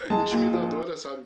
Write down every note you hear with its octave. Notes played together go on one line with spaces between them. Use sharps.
G#3 A5
A#2
F3